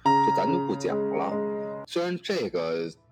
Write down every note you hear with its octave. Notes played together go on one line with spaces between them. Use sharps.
C#3 A#5
C#3
G#3
G#3